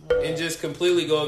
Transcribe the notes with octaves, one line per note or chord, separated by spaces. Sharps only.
B4